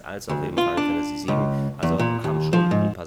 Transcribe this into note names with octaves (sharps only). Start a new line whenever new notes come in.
D2
F4
D4
C#2
E2
A#2
D#2
F3
G#2